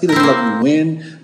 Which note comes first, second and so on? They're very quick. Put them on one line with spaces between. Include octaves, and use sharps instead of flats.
A#4 E4 C4 C5 A#3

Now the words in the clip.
He doesn't love you when.